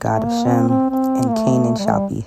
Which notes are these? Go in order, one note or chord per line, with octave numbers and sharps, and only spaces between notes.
A3
A#3
C4
C4
C4
A#3
A3
G3
A3
G3